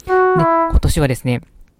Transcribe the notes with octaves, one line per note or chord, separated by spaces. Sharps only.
F#4
E4